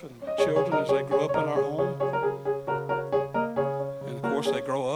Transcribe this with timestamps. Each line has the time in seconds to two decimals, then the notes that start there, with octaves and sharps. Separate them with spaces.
0.22 C#4
0.27 D#5
0.38 G#4 C#5
0.45 C#3
0.56 G#4 C#5
0.66 F#3
0.72 A#4 D#5
0.89 C#3 G#4 C#5
1.11 C#4 G#4 C#5
1.29 C#5
1.34 C#3 A#4 D#5
1.55 C#4 G#4 C#5
1.78 C#3 G#4 C#5
2.00 F#3 G#4 C#5
2.13 A#4
2.22 C#3 G#4
2.45 C#4 G#4
2.67 C#3 F#4 A#4
2.89 C#4 F#4 A#4
3.12 C#3 G#4 C#5
3.34 A#3 A#4 D#5
3.56 C#3 G#4 C#5
3.79 C#4
4.01 C#3
4.23 A#3 F#4 A#4
4.45 C#4 G#4